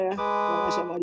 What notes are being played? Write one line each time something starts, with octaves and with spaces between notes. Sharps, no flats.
G#3 B4 D6 D#6